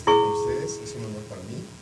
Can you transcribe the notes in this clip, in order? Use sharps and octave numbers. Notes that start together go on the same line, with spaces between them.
E4 G#4 C#6